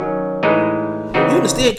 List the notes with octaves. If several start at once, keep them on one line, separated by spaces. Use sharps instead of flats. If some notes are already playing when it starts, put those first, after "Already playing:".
Already playing: D#3 F#3 C#4
A2 E3 G#3 D#4
C#3 E3 C4 D#4 F#4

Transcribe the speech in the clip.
You understand?